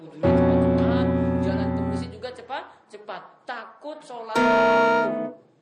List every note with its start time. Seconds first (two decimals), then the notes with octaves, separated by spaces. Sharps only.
0.23 F2 B2 C#4
4.35 D#3 A3 B3 A#4